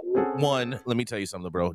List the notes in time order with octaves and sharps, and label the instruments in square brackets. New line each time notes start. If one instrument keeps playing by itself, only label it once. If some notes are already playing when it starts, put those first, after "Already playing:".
[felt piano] C4 C#4 G#4 A4 F#5